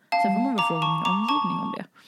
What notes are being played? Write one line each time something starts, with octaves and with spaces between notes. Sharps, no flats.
F5 A5
A#5 D6
A5 C#6
A#5 D6
A5 C#6